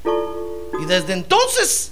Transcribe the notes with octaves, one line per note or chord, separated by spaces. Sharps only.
E4 F4 A4 D5 A5 C#6
D#4 F#4 D#6